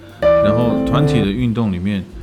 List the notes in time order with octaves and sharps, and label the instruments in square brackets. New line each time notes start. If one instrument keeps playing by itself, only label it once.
[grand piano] E3 [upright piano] D5
[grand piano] A3
C4
D3